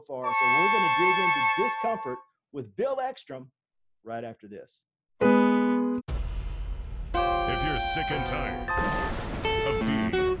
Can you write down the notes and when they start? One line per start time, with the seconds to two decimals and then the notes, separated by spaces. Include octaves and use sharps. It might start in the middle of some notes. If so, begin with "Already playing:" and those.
0.24 C5 A5 C#6
5.21 G#3 B3 B4
7.14 F4 G4 C5 C#5 G5
8.10 B2 F3 B3
8.68 C5 A5 D#6 A6
9.45 A4
9.81 A2
10.13 F#4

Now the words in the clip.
far. So we're going to dig into discomfort with Bill Eckstrom right after this. If you're sick and tired of being